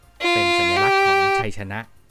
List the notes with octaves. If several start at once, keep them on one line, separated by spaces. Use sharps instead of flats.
F4
G4